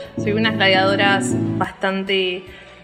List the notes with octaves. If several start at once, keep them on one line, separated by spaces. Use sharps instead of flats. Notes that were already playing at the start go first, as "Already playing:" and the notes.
Already playing: C#5
A2 E3
A2 E3
A2 E3 D4
B2 C#4
A2 E3